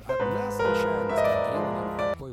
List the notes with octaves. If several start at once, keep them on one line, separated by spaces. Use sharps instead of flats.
C5
G#2 B4
A#4
F3 G#3 B4
G#2 E5
D#5
D5
D#5
F3 G#3
D5